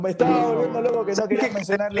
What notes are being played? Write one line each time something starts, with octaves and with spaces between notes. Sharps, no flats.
E3
D#3 F#3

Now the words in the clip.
Me estaba por volviendo favor. loco que no ¿Sabes quería que mencionarlo.